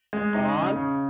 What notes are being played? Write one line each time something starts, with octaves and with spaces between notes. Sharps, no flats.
G#3
D#4
C#3
C#3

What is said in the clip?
قال